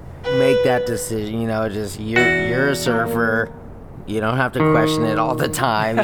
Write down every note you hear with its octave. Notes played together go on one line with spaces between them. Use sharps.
B4
E2 E4 F#4
A#3
D#3